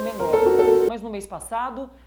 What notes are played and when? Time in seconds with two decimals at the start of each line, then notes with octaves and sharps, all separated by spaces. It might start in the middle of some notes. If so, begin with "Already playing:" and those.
Already playing: C5
0.20 A#4
0.33 A4
0.46 F#4
0.59 A4